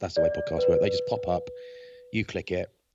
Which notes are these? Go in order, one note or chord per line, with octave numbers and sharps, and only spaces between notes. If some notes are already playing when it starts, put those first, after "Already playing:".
D5
B4